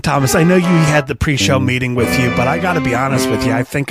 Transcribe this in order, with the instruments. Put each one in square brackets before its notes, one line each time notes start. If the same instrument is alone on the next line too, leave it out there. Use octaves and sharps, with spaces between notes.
[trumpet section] A#3 G4 G#4
C4 D4 G#4 C#5 E5 B5
[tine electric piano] G2
[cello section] F2 B3 D5
C4
C3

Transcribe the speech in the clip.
Thomas, I know you had the pre-show meeting with you, but I got to be honest with you. I think